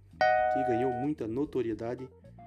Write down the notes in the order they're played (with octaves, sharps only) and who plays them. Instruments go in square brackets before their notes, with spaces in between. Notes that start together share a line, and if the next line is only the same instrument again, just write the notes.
[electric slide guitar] D#5 [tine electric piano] F#5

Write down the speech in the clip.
que ganhou muita notoriedade